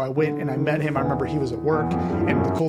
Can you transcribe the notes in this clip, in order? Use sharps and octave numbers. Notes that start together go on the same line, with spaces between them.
D3
D#3
E2 E3
E2 E3
F2 F3
G2 G3
F3
F#2 F#3